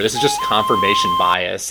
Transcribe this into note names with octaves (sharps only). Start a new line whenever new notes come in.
G#5
C6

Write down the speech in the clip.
This is just confirmation bias.